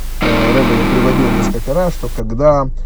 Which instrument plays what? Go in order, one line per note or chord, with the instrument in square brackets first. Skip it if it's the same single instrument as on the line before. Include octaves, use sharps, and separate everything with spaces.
[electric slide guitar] G3 A3 C4 D#4 F4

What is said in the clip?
э, Рэбе ее приводил несколько раз, что когда